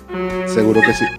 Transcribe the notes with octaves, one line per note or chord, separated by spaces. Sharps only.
F#3
G#5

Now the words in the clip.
Seguro que sí.